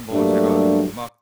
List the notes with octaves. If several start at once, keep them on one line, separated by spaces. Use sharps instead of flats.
G2 F#3 G3 A3 A#3 D4